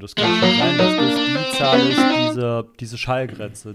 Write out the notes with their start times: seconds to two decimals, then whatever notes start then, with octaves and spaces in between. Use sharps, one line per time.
0.18 G#3
0.23 F3 A3
0.42 F#3 A#3
0.60 F3 D4
0.79 F#3 D#4
0.98 A#3 D4
1.16 D4
1.35 C4
1.53 C4
1.64 C4
1.72 B3 C#4
1.91 D4
1.98 C4
2.10 D#4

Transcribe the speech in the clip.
Das kann schon sein, dass das die Zahl ist, diese, diese Schallgrenze.